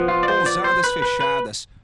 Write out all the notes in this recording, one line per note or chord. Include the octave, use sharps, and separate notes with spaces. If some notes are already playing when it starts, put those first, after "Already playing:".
Already playing: F3 B3
F4
D5
C5
D5
C5
B4
B4
B4